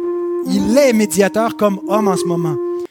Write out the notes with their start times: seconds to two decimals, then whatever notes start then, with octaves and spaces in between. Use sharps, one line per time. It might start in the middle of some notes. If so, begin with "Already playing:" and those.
Already playing: F4
0.44 C4
0.56 D4
0.67 D#4
1.46 D#4
1.86 F4
1.98 G4
2.12 F4